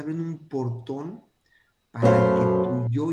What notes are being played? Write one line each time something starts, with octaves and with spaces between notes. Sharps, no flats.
F#2 B2 A3 B3 C5 F5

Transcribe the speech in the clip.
abriendo un portón para que tu yo